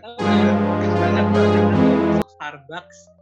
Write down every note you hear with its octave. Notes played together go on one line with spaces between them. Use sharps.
G2 F3 G#3 G#4
F4
G#4
F2 E3 G#3